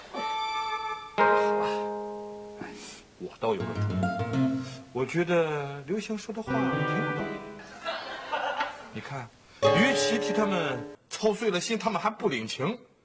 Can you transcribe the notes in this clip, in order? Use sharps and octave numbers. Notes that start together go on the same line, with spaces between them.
A4 D6
G#3 A#4 C5
A#2
G#2
F#2
F5
A#2
C3
C3 C4 F#4 G4 B4
D3 D#3
G3 G#3 E4
D3 G#4 C#5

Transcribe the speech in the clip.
好了好了，哎，我倒有个主意，我觉得刘星说的话挺有道理。你看，与其替他们操碎了心，他们还不领情，